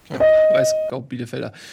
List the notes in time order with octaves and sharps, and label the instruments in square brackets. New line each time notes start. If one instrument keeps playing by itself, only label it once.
[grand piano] D#5